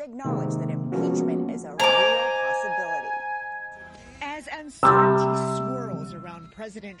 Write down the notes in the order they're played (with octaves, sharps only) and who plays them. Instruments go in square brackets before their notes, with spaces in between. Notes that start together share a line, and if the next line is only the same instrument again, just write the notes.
[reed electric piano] C3 D#3 G#3 A#3 C4
F3 G#3 A#3 B3 C#4 F#4
[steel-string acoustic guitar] C5 D#5 [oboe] G#5 [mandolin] A#5 D6
[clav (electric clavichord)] C3 G3 [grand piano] E6